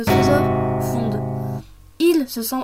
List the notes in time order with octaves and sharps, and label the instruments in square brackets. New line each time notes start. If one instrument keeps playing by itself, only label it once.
[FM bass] F#1 [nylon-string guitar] G#2 C3 F#4